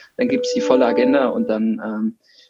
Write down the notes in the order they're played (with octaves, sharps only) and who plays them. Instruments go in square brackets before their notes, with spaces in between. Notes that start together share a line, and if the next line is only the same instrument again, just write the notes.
[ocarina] B4
[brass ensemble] D4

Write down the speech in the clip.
dann gibt es die volle Agenda und dann ähm,